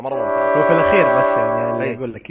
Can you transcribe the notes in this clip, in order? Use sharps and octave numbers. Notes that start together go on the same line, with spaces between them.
D4 E4 G4 C#5